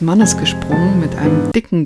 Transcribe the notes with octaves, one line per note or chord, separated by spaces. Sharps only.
F2 C3 G#3 C4 G#5 G#6
F2 C3 G#3 C4 A5 A6
G#2 E3 B3 D4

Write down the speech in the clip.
Mannes gesprungen mit einem dicken